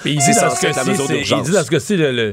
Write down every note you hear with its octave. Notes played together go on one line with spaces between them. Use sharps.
F5
F#4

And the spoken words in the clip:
Il c'est dit dans ce la mesure c'est- il dit dans ce cas-ci,